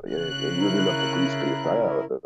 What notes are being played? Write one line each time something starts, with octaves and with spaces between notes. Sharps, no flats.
C#3 F#6
E4 A#4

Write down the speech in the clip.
Jag, jag gjorde lumpen på isbrytare. jag.